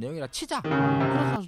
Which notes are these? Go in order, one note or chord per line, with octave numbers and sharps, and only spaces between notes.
D#3
C#3
C3